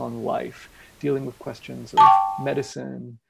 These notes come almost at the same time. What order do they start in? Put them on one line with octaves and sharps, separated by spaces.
A5 D6 C#6 G5